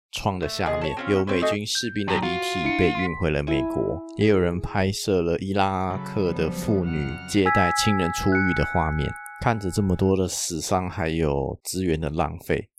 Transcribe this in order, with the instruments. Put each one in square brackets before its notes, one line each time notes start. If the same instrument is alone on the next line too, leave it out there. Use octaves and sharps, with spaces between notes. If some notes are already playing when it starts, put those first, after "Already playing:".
[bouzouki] A3
C3 G#4 D#5
C#5 A5
C4 C#4 F4
C4 C#4 B4
A3 D#4 F#4 G#4
[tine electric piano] G6
[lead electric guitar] G2 [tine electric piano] F#3 A#5
[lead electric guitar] F4 [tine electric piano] F#4
[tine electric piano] D4 E4 C#7
C6 B6
[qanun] E4 G#5
G#4
[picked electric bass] C#3 F#3 [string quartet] A4 E5 B5
[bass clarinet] F3 [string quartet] G3 B3
[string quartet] F2 F#5 F6
[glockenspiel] G#5 E6 G#6 B6
F#6 C#7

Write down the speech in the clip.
窗的下面有美军士兵的遗体被运回了美国，也有人拍摄了伊拉克的妇女接待亲人出狱的画面。看着这么多的死伤，还有资源的浪费。